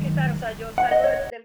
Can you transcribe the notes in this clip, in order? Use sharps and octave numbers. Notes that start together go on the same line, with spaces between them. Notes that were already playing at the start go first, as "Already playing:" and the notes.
Already playing: F#2 D#3 G#3
F#5
D#5
C#5